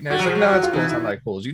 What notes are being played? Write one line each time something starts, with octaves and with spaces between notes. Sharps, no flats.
G3 F#4
F#3
F3 G#4
F#3
G4
F#4
F4
E3 D#4
E4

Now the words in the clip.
And I was like, no, it's cool. It's not that cool as you.